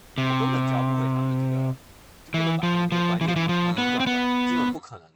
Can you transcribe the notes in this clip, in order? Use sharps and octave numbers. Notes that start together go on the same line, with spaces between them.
C3
E3
F3
F3
E3
F3
E3
F3
B3
C4
B3